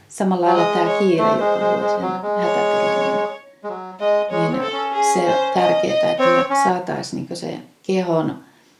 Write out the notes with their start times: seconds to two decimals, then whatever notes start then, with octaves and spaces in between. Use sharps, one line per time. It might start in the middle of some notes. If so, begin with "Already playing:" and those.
0.46 F#3
0.55 G#3 D#5
0.87 C#5
1.18 A3 C5
1.40 G#3
1.60 G#3
1.81 G#3
2.02 F#3
2.23 G#3
2.44 C#5
3.64 G#3
3.69 F#3
4.00 G#3 D#5
4.31 G#3 C#5
4.52 C4
4.62 A4
4.72 C#4
4.94 G#4
5.25 C5
5.57 D#5
5.88 D#5
6.19 C4 C#5
6.50 C#4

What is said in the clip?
Samalla lailla tämä kiire, joka luo sen hätätilan, niin, niin se tärkeää, että me saataisiin niin se kehon,